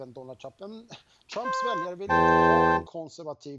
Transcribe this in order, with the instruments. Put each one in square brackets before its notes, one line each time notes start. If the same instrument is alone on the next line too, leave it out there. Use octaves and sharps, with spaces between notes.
[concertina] C5
[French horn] E2 [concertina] C5 G5 A5